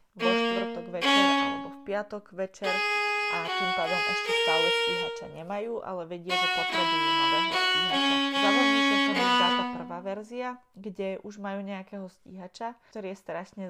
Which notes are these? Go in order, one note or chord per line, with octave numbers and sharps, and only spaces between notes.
A#3
C#4
G#4
F#4
G#4
A#4
F#4
E4
F#4
C#4
C#4
B3